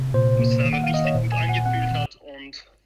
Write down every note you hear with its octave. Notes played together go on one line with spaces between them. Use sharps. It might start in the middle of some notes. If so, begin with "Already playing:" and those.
Already playing: C3
A#2 C5
A#3
D#3
F#5
F5
D#3 D#5
C#5
A#2 C5
G#5
A#2
F#5
C4 F#5
D#3